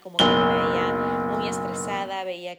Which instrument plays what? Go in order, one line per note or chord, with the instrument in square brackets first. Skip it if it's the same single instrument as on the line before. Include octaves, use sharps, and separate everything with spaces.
[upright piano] F#1 B1 G7